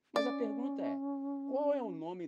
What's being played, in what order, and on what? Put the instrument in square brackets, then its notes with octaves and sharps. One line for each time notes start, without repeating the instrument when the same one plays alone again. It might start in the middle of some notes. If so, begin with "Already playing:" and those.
[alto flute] C#4 [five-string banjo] D5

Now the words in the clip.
Mas a pergunta é: qual é o nome